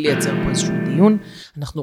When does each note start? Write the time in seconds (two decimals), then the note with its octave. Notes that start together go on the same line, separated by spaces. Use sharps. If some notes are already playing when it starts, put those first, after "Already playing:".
0.06 B2 E3 F3 G3 A3 D#4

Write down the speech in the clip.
לייצר פה איזשהו דיון. אנחנו